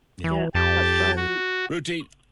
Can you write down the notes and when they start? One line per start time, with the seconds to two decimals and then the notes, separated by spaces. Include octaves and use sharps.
0.24 E3
0.55 F2 G4 A5
1.17 F#4